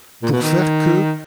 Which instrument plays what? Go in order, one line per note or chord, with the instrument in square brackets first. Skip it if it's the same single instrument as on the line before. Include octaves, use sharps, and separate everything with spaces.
[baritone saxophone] A#2
B2
D#3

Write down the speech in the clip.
pour faire que